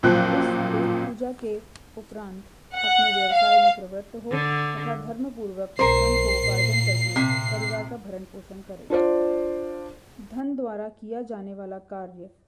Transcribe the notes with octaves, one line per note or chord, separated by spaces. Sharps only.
A1 F#2 A#2 F3 G5 F#6
F#5
F5
D3
B1 A#4 C5 C7
A#2
C3
D4 F4 C5 D5